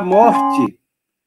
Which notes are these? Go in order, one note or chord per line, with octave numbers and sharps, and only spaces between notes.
G#5
C#4
C6